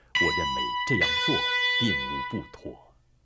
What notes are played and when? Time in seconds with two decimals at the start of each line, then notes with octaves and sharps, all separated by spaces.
0.17 B5
1.02 B4